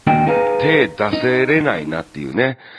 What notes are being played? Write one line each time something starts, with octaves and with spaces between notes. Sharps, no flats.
D#2 A#3 D4 D#4 F#4 G5
D#4 G#4 B4 F5 A#5
D#4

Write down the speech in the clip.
手出せれないなっていうね、